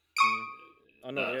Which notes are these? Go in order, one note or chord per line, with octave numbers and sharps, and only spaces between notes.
C#6 D#6 D7